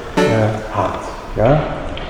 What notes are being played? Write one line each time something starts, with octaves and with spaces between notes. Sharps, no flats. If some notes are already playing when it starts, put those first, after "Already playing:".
F#3 D4 A4